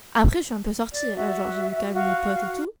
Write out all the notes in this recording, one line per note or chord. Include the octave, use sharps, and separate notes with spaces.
D5
F#4 E5
F#4 F5